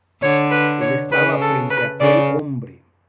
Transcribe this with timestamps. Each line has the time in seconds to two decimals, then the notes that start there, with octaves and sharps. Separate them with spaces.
0.22 D3 C#5
0.51 B4
0.81 C#5
1.11 C#3 B4
1.41 A4
1.70 B4
2.00 C#3 D5